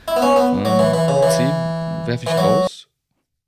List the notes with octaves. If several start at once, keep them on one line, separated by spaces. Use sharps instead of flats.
E4
B3
C#4
B3
F#3
E3
E3
C#3
E3
E3
F#3